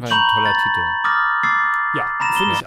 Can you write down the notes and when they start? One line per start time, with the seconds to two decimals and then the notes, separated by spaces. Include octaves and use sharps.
0.10 A#5 B5 C#6 G6 F#7
0.45 A6
1.04 D6 D#6 F6 A6 A#6
1.43 D6 E6 A6 C7
2.20 A#5 B5 A#6 E7
2.35 E7 G7